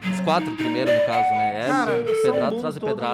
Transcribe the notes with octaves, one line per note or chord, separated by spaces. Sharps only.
F#3
D#4
D#4
D5
F#5
D4
A#4
A4
D5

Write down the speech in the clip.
Os quatro primeiro, no caso, né? É Cara, assim, são pedrada bons atrás de todos pedrada.